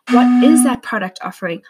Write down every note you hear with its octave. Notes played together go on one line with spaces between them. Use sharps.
B3